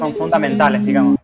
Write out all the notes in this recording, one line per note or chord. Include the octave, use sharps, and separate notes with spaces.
G#4
G#3
G#3
G#3
C#4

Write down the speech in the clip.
Son fundamentales, digamos